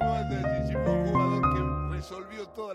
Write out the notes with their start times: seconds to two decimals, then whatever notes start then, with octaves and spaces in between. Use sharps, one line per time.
0.01 D2 F5
0.30 C3
0.44 D#5
0.58 D2
0.75 C5
0.86 F3 D5
1.15 C3 C6
1.43 D2 D#6